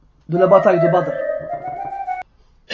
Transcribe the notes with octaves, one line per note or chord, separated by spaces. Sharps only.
F5
E5
D#5
E5
C5
C#5
D5
D#5
F5
F#5
G5
G5
F#5